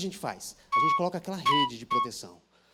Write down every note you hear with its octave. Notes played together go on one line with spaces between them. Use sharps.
C#6
C#6
B5
C#6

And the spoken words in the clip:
gente faz? A gente coloca aquela rede de proteção,